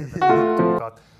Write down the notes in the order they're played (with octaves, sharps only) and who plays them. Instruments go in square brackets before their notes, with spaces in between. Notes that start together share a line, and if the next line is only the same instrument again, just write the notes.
[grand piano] F#4
A3 F4
F3